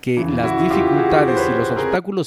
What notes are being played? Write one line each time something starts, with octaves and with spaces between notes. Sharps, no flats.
E2 C#3 E3
E4 F#4
F4 G4
G4
F#4 G#4
C5
B4 C#5
C3 G#4 A#4